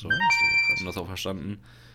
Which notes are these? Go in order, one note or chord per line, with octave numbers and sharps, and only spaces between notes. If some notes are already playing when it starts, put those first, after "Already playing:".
G6
A#5
D7